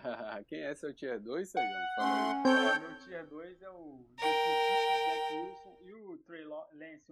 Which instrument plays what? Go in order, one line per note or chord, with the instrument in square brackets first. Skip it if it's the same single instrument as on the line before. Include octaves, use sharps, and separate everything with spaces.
[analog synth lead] F#5
[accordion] A3 C6 [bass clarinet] C#4
[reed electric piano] C4 [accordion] A4 C#5 G5 [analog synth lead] G6
[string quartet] A#4 G5